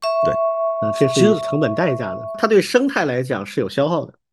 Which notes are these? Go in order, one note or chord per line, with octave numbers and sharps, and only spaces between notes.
E5 C#6